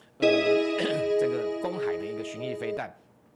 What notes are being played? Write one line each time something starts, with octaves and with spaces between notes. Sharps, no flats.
E4 G#4 D#5